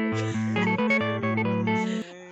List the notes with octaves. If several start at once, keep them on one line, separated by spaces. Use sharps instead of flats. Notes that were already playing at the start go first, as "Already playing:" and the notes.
Already playing: A3 E4
A2
A2
F#3 G#4
A4
A3 B4
C#5
A2 D5
A2 C#5
A4
F#3 B4
A3 A4